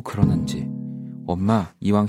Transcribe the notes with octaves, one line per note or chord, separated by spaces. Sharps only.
C#3 F3 G#3 B3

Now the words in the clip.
그러는지. 엄마 이왕